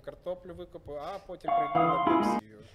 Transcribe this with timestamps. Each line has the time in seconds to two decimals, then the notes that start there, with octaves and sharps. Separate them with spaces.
1.48 F5 C#6
1.75 E3 F5 D#6
1.89 C6
2.07 E4 F4 G#4
2.20 G#3 A#3 D#4